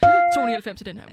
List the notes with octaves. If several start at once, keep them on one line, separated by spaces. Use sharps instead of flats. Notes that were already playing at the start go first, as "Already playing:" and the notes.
F5